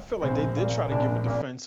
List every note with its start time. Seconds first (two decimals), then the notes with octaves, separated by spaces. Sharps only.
0.21 A#1 C4
0.57 A#2
0.91 A#1 D4
1.26 A#2